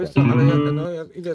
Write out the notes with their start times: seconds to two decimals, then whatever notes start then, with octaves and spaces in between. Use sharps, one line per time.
0.17 C#3
0.25 A#2
0.33 B2
0.41 C#3
0.49 D3